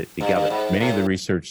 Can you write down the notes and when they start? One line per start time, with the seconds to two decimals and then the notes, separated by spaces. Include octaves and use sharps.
0.21 G2
0.36 G2
0.50 G#2
0.80 A2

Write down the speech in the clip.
it together. Many of the research